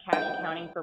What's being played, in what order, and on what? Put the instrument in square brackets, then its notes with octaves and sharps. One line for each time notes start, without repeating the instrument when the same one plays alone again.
[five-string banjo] G5